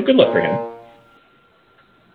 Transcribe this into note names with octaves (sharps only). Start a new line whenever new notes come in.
A#2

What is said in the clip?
good luck for him.